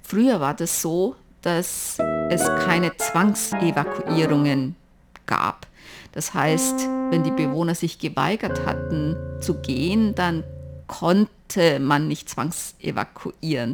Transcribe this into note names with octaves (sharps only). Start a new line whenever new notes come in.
D#2 E5
C#5 F#5
A4 E5 F5 G#5
A3
G3 G#3 E4 F5 G#5 A#5
F#4 G#4 C#5
B3 D4 D#4 G4 A4 G5
C4 D4 D#5
C4
E2 C#3 C5 C#5 F#6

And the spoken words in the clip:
Früher war das so, dass es keine Zwangsevakuierungen gab. Das heißt, wenn die Bewohner sich geweigert hatten zu gehen, dann konnte man nicht zwangsevakuieren.